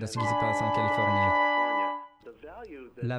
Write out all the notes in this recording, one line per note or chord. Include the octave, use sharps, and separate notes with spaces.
D4 G#5 B5